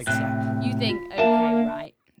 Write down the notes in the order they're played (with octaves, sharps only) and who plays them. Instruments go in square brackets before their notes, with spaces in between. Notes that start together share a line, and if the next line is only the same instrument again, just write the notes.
[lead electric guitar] A2 C3 [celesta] F#6
[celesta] F4
[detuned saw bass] A#3 [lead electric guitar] D4 A5 [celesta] E5